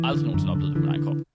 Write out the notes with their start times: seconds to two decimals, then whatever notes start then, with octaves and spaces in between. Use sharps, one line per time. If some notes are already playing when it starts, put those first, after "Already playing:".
Already playing: E3
0.13 D3
0.34 F#2 D3
0.55 D3
0.75 D3 E3
0.96 D3